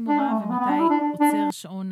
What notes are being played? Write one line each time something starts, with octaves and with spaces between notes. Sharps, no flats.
D4
C#4
A3
G#3
B3
B3
D4
E4
D4
D4
D4
D4